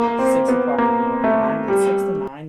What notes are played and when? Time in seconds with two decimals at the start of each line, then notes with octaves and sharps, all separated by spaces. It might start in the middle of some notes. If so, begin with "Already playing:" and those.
Already playing: A#3
0.19 C4
0.48 B3
0.78 A#3
1.24 A3
1.68 G3